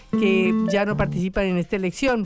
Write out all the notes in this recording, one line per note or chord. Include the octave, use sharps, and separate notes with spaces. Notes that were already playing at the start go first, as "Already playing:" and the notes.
A3
A3
D5
D2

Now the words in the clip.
que ya no participan en esta elección.